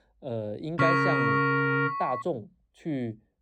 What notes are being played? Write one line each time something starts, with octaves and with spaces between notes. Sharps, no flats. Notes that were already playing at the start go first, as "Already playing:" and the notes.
C#3 A#4 C#6 B6